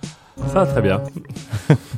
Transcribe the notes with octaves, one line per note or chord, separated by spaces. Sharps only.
C#3